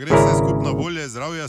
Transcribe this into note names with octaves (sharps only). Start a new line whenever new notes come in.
G#1 C#3 C#4 E4 A#4 D5